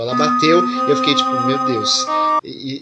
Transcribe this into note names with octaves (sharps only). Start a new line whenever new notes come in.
B3 D#6
B3
C4
D#6
D#4 D6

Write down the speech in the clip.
ela bateu e eu fiquei tipo, meu Deus. E,